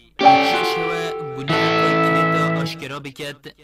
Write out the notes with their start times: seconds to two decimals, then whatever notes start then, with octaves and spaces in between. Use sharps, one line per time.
0.21 C#4 G4 A4 D5 G5
0.53 F4 F#4
1.49 E3 F#4 A4 E5